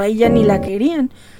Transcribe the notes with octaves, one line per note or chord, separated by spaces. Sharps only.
F1 D#2 D#3 G3 C4 C#5